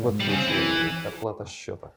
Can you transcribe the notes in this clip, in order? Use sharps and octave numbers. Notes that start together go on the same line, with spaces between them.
G3
C#3
C4
E3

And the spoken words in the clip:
Вот они... ключевой момент, оплата счета.